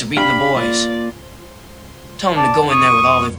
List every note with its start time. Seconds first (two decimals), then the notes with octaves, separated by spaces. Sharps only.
0.17 D4 G4 F5 B5
0.56 A#3 F4 D5
2.36 D5 A5
2.70 C#6 D#6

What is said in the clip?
are beating the boys, tell them to go in there with all they've